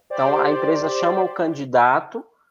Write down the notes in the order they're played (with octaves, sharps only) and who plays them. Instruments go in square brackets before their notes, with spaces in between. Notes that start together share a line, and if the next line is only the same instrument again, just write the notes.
[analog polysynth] G4 C5 D5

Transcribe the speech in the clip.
Então a empresa chama o candidato